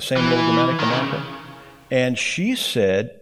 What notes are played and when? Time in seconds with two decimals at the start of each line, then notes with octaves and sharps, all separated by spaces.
0.17 E3
0.80 D#3
0.90 C#3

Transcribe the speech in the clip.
same little grammatical marker. And she said,